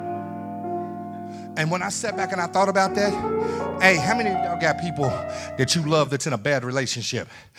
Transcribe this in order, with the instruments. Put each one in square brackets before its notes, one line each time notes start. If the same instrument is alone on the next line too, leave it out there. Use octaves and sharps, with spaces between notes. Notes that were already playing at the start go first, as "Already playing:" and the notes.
Already playing: [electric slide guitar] G#2 E3 G#3 B3 D4 [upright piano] F4
[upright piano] F4
F#4
[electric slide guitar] F2 D3 G3 A#3 C#4 [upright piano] F#4
[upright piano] G#4
A4
A#4
C#5
F#5
F#5
F5
D#5
E5
[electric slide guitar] C3 E3 G3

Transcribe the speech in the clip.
And when I sat back and I thought about that, hey, how many of y'all got people that you love that's in a bad relationship,